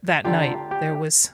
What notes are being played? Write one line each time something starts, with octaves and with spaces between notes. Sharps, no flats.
D3 F4 G4 G5 A#5
G4